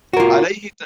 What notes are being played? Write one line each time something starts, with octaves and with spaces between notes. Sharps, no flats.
F4 F#4 A#4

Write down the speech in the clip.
علیہ